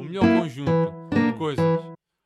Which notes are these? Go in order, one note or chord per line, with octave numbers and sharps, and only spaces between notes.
A#3 E4
E3
A#3 D4
E3